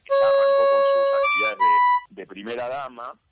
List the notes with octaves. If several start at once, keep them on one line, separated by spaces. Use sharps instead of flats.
C#5
D6
B5